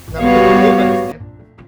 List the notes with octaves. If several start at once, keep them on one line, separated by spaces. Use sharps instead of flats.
G3 B3 F#4 G4 C#5 F5